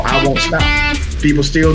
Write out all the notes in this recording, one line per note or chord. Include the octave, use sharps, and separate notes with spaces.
E4
E4
D4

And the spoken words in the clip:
I won't stop. People still